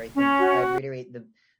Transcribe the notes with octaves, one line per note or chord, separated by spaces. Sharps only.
C#4
F#4